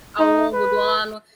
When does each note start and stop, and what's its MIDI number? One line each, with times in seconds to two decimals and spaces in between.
0.20 0.47 63
0.53 0.96 71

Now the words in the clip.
ao longo do ano.